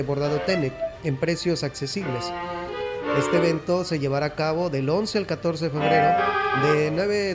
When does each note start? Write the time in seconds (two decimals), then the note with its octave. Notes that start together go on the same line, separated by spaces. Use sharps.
0.24 F2
0.49 E5
2.00 F3
2.69 G#4 B4
3.01 D4 F#4 A4 A#4 C5 D5
5.76 F2 G3
6.18 G4 G#4
6.53 A2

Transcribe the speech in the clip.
bordado Tenec, en precios accesibles. Este evento se llevará a cabo del 11 al 14 de febrero de 9